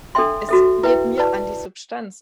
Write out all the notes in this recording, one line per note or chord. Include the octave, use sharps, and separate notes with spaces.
D4 A4 E5 G5 C6
F#4 A4 E5
E4 B4 E5 G5
B4 D5 A5